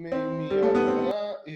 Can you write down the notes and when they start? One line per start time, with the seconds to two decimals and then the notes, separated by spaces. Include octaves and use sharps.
0.12 C4
0.50 G3
0.62 A3
0.75 B3
0.87 C4